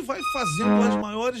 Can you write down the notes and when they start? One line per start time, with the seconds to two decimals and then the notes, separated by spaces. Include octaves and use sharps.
0.18 D#6
0.62 G#2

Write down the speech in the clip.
vai fazendo as maiores